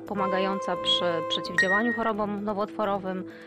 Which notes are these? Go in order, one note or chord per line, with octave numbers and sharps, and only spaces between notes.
C5
A#6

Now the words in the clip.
pomagająca przy przeciwdziałaniu chorobom nowotworowym